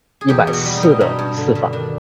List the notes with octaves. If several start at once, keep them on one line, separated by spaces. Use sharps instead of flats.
G#4
E2 G4
B2
F#4
G3
D#4
B2
G2 D#4
G2
D3
G2
D#3 D4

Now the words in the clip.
一百四的四房，